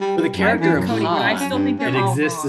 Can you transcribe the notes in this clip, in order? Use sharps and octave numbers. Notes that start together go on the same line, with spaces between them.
G3
G3
F#2
E3
F#2
A2
G3
C#4
C#4
G2
C#4
G4